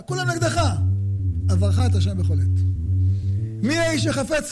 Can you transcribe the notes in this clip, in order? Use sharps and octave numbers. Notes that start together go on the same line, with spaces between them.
C#3
B2
A2
F#2
F#2
G2
F#2
E2
F#2
F#2
E2
G2
F#2
G2
G2
A2
A2